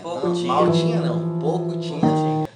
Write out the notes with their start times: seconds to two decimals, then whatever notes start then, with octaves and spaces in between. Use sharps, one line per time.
0.23 F3
0.60 F3
0.67 E3
2.03 D#3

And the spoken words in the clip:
Pouco não, tinha. Mal tinha não, pouco tinha, Pouco tinha.